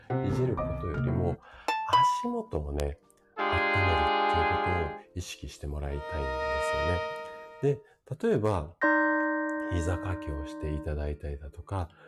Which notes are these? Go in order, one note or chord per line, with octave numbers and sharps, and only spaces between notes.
C3 F#5
E1 F2 C#3 F3
C2 D#3 D#5 D6
C3 A#3 F6
A2 D#3 F#3
A5
B5
G#3 D4 F4 G4 G#4
A#4 D#5
D#4 D5 C6 G6 A#6